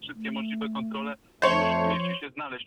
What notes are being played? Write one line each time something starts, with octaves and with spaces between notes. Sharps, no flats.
A3
F2 F3 A3 C5 C#5